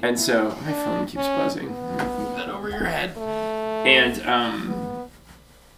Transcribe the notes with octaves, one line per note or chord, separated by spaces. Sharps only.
E4
D4
C#4
B3
A3
B3